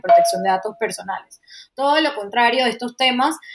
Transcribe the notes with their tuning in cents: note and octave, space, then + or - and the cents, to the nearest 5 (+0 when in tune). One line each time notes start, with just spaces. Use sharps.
F5 -45